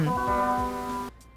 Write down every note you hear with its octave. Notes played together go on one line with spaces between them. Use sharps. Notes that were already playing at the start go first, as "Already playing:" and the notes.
B3
F#4
G3
B3